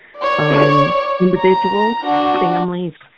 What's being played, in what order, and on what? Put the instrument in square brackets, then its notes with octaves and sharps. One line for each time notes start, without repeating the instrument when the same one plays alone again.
[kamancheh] C#5 D5
A#5
D4 F#4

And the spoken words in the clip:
um, individuals, families,